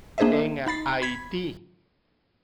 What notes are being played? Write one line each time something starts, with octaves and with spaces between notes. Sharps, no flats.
A#3 D4 G#4 C5 D#5 E5
D#4 B5 A6 C7
B5 G#6 B6